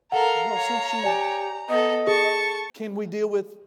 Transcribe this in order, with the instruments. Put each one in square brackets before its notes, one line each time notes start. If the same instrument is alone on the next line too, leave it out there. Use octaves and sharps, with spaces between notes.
[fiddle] A4 A#4 [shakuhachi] F5 [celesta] F#5 [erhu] A#5
[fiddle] C#5
[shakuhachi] G4 [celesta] D5 G#5
[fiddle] B3 A4 [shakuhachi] D#5
[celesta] G#4 A4 [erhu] A5 [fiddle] C#6